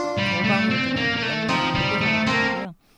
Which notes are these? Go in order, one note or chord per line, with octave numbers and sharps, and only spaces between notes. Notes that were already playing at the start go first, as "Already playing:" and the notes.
Already playing: D4 F4
G3
A3
C4
A#3
A#3
A3
F3 C4 D#4
G3
A3
A3 A#3 C4